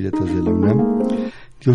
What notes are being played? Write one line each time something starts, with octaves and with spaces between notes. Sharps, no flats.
D#4
D#4
A3
G#3
A#3
C4
C4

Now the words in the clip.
y Letras de la UNAM, dio